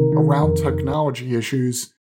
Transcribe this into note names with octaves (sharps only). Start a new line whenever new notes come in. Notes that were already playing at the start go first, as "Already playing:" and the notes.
Already playing: C3 D#3 A#4
D#3
F2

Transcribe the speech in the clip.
around technology issues